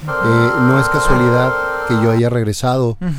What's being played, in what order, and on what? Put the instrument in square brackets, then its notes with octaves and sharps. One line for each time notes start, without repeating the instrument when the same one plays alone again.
[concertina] C4 A4 A#4 C5 D5 C6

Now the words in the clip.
Eh, no es casualidad que yo haya regresado